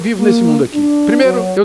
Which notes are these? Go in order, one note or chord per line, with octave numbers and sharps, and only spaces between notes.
A#3
D4
F#3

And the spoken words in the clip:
vivo nesse mundo aqui? Primeiro, eu